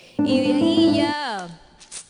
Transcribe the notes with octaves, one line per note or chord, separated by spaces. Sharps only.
D4
C4
D4
E4
E4
D4
E4